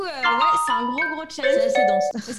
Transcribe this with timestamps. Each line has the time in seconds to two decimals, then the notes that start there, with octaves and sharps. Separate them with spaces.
0.23 A#5 C6 D6 F6 A6 C7
0.41 A#5 D#6
0.68 B5 A6
0.98 G6 C#7
1.43 C5 C#5 A6 C#7
1.75 D5 F#5